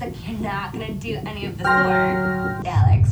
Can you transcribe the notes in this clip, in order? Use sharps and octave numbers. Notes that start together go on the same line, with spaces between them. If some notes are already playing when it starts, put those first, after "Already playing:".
F#3 G5 C6 F6 A#6